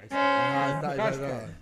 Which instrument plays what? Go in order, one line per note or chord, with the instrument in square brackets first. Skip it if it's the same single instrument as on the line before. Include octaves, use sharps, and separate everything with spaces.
[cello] C#4 C5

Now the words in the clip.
Ahí está. Ajá, ahí está.